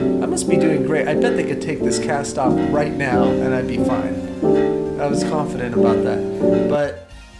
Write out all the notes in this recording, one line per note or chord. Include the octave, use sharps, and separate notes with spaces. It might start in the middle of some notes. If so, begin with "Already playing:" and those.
Already playing: C3 F#3 A3 D4 G4
D#3 G3 C4 F#4
F#3 A3 C4 D#4 G4
A#2 A3 D#4 F#4
F#2 D#3 F#3 A#3 D#4
G2 D#3 G3 C4
F#2 F#3 C4 F#4
D#3 A3 D4 G4
D#3 F#3 A#3 D4
A2 G3 D4 G4
A#2 F#3 A3 D4 G4